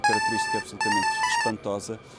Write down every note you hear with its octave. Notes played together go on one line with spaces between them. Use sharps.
G#5
A5
A5
A#5
A5
B5
A#5
A5